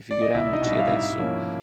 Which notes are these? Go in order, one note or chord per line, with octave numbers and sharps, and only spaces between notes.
D5
D#5
C2 E4 E5
D#4 D#5
B2 G3
E5
F5
G#2 E4 E5
F3 A#3 C#4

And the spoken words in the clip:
figuriamoci adesso,